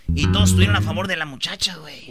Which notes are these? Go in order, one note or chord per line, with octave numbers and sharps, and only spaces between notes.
E2
F#2
F#2
G#2